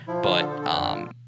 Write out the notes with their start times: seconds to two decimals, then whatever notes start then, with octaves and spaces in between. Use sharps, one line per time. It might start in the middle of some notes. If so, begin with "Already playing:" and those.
0.08 F3 E4
0.24 D3 F4
0.39 D3 A4
0.51 C5
0.56 D3
0.62 A4
0.72 F2 B4
0.83 A4
0.94 F4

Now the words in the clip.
But um,